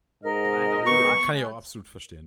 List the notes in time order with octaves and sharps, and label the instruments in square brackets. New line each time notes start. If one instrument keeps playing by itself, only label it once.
[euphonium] G#2 [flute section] A#4 D#5 F6
[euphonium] B3 [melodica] C#6